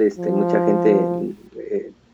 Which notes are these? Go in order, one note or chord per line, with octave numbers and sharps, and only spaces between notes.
F3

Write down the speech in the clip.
este, mucha gente eh,